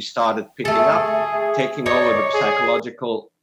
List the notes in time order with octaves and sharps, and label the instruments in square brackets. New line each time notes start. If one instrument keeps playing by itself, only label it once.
[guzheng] A3 A4 [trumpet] G#4
[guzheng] D#4 C#5 [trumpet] D5
[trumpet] G#4